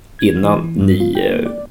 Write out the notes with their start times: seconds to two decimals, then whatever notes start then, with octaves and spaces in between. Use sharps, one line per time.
0.19 G#6
0.43 E3
0.64 E3
0.81 G2
1.00 F4
1.15 G5
1.29 A#3
1.46 D5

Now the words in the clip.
innan ni eh,